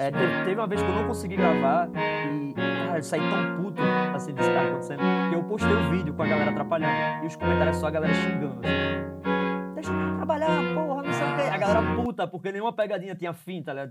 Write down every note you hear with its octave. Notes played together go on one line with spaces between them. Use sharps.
D#3 A#3 C#4 F4
F2 C#3 G#3
F#3 B3 D#4 G#4 B4
D#3 G#3 D#4
A#2 F#3 C#4 G#4
F3 A#3 C#4 F4
D#3 F#3 B3 F#4 B4
A#2 F3 B3 D#4
F#3 C#4 F#4 B4
F2 F3 A#3 C#4 F4
A#2 G#3 D#4 F#4
D#3 A#3 D#4
F2 F3 B3 D#4
F3 G#3 C#4 F#4
F2 D#3 F#3 C#4 G#4
F#3 C#4 G#4 B4
F#2 D#3 F#3
F3 B3 F4
D#3 A#3 F4
F2 D#3 F#3 A#3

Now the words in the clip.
é, teve, teve uma vez que eu não consegui gravar e, cara, eu saí tão puto, assim, disso que tava acontecendo, que eu postei o vídeo com a galera atrapalhando. E os comentários só a galera xingando, assim, tipo, deixa o cara trabalhar, porra, não sei o quê. Ah, A galera sim. puta, porque nenhuma pegadinha tinha fim, tá ligado?